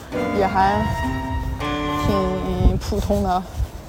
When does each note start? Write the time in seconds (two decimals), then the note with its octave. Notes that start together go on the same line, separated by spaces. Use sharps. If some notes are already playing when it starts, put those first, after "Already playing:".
0.12 A#1 F#2 D#3 B3 D4 F5
0.60 E4 A#5
1.03 C3
1.60 D3 F#3 D4 C6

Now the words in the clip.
也还挺普通的，